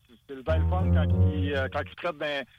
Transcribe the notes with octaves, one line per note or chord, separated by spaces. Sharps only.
E2
F2
F#2